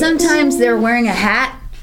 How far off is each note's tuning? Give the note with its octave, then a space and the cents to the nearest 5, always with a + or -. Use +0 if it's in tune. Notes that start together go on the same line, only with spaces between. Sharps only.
F4 -30